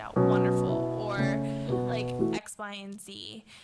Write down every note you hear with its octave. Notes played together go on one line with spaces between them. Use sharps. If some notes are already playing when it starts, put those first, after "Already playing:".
B2 F#3 C#4
B2 B3 E4
C#3 A3 C#4
B2 B3 F#4
E3 A3 F#4